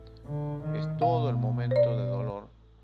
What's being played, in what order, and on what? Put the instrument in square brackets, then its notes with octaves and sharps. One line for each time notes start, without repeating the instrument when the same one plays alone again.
[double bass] D3
D#3
[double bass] B2 [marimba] F5
[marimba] C5
[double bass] B2 [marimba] D5